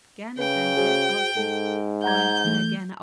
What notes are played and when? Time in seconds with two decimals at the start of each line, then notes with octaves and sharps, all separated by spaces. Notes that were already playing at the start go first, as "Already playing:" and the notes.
0.39 C#3 B4 G5
0.77 F#4 G#4 C5
1.37 G#2 A4
2.04 F#5 A#5 G6 G#6
2.44 E3 A3